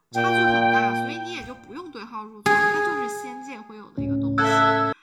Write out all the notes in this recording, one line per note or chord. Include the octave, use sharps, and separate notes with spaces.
A#2 G5
G#4
C#2 A2 C#4
A4 E5 E6 F#6 G#6